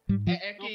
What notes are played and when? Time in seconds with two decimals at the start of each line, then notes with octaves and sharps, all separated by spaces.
0.09 G#2 G3
0.27 F3